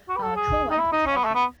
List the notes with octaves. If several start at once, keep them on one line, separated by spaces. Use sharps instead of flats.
F#4
B4
A4
G#4
D#4
E4
D#4
C#4
B3
A3
B3